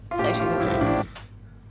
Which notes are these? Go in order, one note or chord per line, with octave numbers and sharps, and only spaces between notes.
F4
A2 G4
A2
F4
F3
E4
A2
A2 D4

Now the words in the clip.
drei schöne Tage.